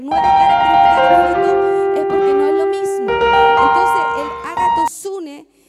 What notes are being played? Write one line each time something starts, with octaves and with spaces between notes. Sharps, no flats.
G5
A#5
G5
G5
F5
A#5
G5
F5
C5
F4
G4
G4
A#4
A#4
G5
A#5
C6
A#5